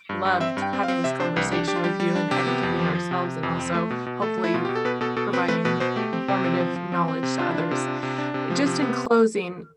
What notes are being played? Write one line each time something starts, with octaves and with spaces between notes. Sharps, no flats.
G2
G2
C4 E5
G2
G5
C4
F5
C4
C3 E5
D4 C5
C2 B4
D4 G4
D4 G4
F4
G3 G4
G3
D4
C3 G4
B3
F2
F3
F3
C3
C3
F2
C4
A3
B2
B2
A3 A4
A3
E4
B2 F4
B2 G4
A4
B2 B4
B2 A4
B2 A4
C4 B4
A3 B4
B2 B4
B2 C5
A3 G4
C4
C3
C4
F3
F3
C4
C4
C3
D4 F4
D4 E4
F4
C3
D4
C3
D4
C3
F3
C3
B3